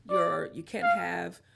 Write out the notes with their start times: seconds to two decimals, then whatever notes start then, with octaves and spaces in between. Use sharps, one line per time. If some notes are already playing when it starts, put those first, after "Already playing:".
0.10 D5
0.82 F5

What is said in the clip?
your you can't have